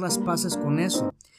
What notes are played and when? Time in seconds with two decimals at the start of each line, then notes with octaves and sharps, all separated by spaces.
0.09 G3 A#3
0.51 A#3 D4
0.94 C4 D#4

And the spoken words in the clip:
las paces con eso.